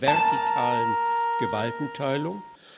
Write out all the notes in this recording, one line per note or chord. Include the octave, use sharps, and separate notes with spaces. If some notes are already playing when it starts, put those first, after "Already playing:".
A#4 A5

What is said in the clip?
vertikalen Gewaltenteilung,